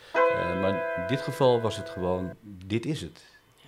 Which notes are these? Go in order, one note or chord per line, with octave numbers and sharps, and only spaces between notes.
E4 B4 C5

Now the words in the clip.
Eh, maar in dit geval was het gewoon, dit is het.